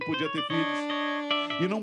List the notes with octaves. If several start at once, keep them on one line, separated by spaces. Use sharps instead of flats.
B4
C5
C#5
D5
D4 C#5 D#5
C#5 D#5
D5 E5
D5 E5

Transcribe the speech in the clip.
podia ter filhos. E não